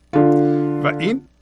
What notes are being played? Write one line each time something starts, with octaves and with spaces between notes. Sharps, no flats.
D3 F4